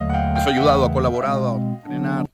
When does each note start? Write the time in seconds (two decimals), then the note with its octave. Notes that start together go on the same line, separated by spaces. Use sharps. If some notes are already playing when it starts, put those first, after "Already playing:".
Already playing: D#2 D3 F#3 A3 D#5 F5
0.09 F#5
0.13 F5 G5
0.35 F5 G5
0.57 E2 C#3 E3 A3 E5 F#5
1.14 E5
1.21 B2 G#3 C4 D#5 F5
1.85 D3 F#3 B3 D4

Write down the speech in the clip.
¿Eso ha ayudado, ha colaborado a frenar?